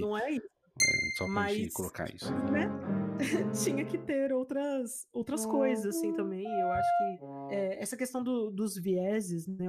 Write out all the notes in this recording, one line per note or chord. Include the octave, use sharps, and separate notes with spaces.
C7
F#1 G#2 G#3 C4 C#4
A2 D#3 G3
C3 G#3 A3
A3
E4
F5
C#3